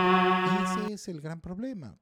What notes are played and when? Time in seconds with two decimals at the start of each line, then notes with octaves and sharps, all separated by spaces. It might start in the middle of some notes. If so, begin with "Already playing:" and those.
Already playing: F#3